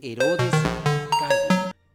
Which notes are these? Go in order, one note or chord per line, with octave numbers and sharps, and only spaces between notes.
C5
B2
D#3
A#1
D3
A#5
C#5
F#3